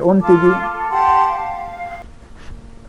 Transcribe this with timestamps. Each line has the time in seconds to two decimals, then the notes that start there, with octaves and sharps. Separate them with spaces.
0.19 F4 A4 A5 D6
0.72 A4
0.90 G4 F#5 A5 C6
1.27 F5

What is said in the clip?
on tigui